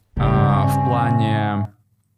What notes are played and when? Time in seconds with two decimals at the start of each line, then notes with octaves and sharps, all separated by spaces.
0.17 G2 C#3 G4
0.49 C4 E5 G#5 C#6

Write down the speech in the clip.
э, в плане